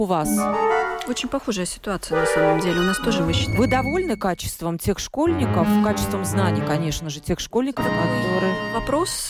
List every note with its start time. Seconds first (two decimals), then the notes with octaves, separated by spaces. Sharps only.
0.24 G#3 D4 F#5
0.37 G#3 D5 F#5 C#6 D#6
0.53 G#4 A4 A5 A#5 D#6
0.70 F#4 F5 B5
2.11 G4 G#4 A#4 B4 D5
2.64 D#6 F#6 A#6
2.98 E3 B3 C#4
3.26 A1 F2 G#2 C#7
5.27 F#2
5.40 G#2
5.61 G#3
5.89 G2
6.30 G#2
6.58 D3
7.77 A#1 C#3 G#3 D#4 D#5 A#5 C6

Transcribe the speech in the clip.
у вас? Очень похожая ситуация на самом деле. У нас тоже мы считаем. Вы довольны качеством тех школьников, качеством знаний, конечно же, тех школьников, Такой которые... вопрос,